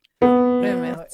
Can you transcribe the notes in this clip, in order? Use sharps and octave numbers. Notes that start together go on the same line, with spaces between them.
B3